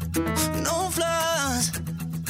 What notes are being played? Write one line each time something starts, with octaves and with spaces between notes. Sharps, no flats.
E3
A3
D#4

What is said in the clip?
no flaws.